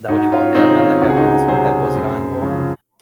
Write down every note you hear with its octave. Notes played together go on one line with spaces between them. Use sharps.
G#2 D#4 F#4
C#4 F4
D#3 G#3 C4 D#4
C#4 F4
C#2 F#4
G#4
D#4 F#4
C3 F#3 G#4 C5
F#2
C#3 F3 G#3